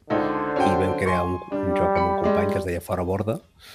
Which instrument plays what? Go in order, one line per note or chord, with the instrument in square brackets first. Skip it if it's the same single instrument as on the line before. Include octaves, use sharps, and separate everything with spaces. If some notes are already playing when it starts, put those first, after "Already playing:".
[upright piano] C#2 D#4 A4 [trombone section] D3 C5
[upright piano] C#4 F#4 G5
G#5 C6 C#6
[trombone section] G3 [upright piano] D4
[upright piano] B5 C#7
G#3 D5